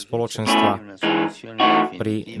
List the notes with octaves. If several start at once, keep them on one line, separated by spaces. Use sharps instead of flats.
B2 A3 C#4 E4
E3 G#3 D#4
E3 A3 D#4 F#4